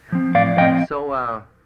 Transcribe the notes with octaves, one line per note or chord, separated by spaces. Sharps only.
F3 C4
A2 D5 F5
F3 C4 D#5 G5